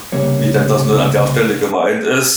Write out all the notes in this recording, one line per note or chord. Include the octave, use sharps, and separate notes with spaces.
C2 C#3 G3 A#3 C#5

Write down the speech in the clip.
wie denn das nun an der Stelle gemeint ist.